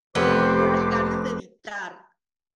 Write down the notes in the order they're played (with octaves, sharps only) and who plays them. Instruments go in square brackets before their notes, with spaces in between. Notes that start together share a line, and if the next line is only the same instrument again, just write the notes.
[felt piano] F1 [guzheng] F2 B3 [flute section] G4 C5 D6